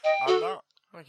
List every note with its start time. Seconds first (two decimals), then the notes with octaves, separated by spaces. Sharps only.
0.04 D#5 G5
0.27 F#4 A4